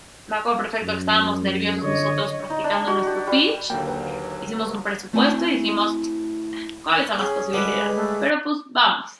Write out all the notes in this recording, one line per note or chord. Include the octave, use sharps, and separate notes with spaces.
F#2
D3 C#5 D#5
D#4
D4
F#4
G4
G3
D#2 D3 F#3 A#3 G5
B4
A3 C4 E4 F#4 G#5 A5
C#4 G#4
D3 G3 G#3 B4
A3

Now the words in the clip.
me acuerdo perfecto que estábamos nerviosos nosotros practicando nuestro pitch. Hicimos un presupuesto y dijimos, ¿cuáles son las posibilidades? Pero pues vamos.